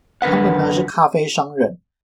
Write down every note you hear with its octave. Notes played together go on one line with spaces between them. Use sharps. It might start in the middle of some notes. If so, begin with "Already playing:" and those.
F#2 D3 A#4 B4 F#5